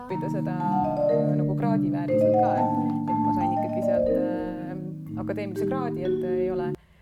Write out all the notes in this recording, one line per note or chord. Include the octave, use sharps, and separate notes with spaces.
C3 D#3 F#3 A#3 D#4 A#5
C3 G3 D4 A5
F#5
D#5
D5
D3 F#3 A3 D4 A#4
C3 G3 D4
A2 A3 D#4 C5
D#5
F#5
G5
D#3 F#3 A#3 D4 A5
A2 A3 D4 A5
A5
G5
F#3 A#3 D#4 D#5
D#5
D5
C5
F#3 C4 D#4 A#4
D#3 F#3 C4
A2 A3 D#4
D#3 G3 A#3 D#4 G4
F#3 A#3 D#4 F#4
D3 A3 D#4